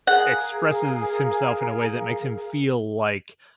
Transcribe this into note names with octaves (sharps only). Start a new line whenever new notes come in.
G#4 A#4 F5 F#5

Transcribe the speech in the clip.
expresses himself in a way that makes him feel like